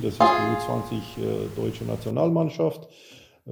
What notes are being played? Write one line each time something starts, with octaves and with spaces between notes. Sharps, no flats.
F4 G#4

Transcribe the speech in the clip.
Das ist die U20 deutsche Nationalmannschaft.